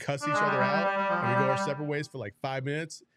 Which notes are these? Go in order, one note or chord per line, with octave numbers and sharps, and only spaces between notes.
D4
G#3
G3
G3
G3
G3
G3
F3
G3
G3
G3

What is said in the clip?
cuss each other out, and we go our separate ways for like five minutes,